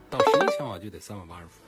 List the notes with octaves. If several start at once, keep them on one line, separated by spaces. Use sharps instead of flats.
C#5
A4
C#5
G4
D5